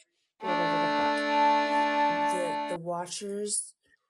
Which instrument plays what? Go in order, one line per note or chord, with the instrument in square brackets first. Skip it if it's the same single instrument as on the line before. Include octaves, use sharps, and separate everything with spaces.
[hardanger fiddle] A3 D4